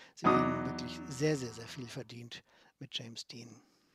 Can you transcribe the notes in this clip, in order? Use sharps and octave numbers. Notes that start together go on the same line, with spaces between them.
E2 F#3 D#4 D6 D#6